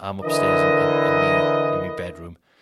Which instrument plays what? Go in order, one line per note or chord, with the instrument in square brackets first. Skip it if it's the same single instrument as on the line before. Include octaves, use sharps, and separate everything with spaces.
[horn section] D3 E3 A#4 D#5